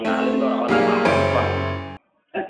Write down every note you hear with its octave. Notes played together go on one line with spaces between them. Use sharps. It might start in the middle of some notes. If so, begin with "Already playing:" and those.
A3 C4
B1 G3 A#3 G#4 F5 F6
F#1 E4 C5 C#5 D7